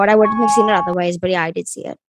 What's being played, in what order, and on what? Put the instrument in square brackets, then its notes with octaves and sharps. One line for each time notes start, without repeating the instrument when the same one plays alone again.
[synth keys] G#5 C#6